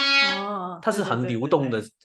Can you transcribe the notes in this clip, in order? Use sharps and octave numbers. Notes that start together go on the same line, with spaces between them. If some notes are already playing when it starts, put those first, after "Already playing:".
Already playing: C#4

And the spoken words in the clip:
哦，它是很流动的，